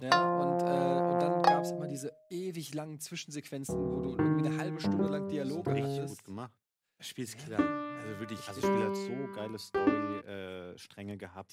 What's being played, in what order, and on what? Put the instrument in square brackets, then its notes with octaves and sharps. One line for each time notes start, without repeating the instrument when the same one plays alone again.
[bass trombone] F3 [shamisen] F4
[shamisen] D#5 G#5
[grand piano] D1
D#3
G2
G3
C#3
[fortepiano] D4
G3
G4
D4